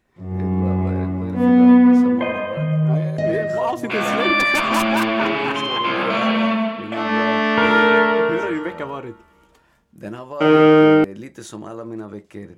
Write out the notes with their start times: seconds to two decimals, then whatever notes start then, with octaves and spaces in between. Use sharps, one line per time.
0.20 F#2
1.35 B3
2.21 C5 D#5
2.57 D#3
3.18 D#5
3.90 C#2
4.20 D5
4.57 A2
5.21 C#3
5.56 C6
5.84 C2
6.10 A3
6.94 A3 D4
7.58 A#4
10.40 D#3